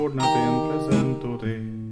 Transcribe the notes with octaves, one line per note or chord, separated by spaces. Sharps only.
D#3 G4 A#5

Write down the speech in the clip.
ordnat en present åt er.